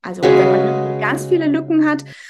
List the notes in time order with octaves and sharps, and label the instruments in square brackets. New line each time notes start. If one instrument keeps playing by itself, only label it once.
[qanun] C#3 G#3 F#4 B4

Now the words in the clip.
Also wenn Ja. man wirklich ganz viele Lücken hat,